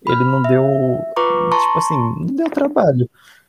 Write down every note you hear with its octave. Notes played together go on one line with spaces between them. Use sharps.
B5 F6
E5
F4 B4 A#5 C#6 D6
A5 A#5 C6 C#6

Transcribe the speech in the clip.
Ele não deu. Tipo assim, não deu trabalho.